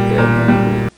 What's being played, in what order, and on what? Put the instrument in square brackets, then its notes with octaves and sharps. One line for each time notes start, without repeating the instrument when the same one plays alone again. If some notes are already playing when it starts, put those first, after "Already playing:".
Already playing: [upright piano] A#2 G3
A#2
G3